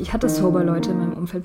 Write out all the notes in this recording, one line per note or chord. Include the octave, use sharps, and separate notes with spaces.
D#3 E3
C#3
A#3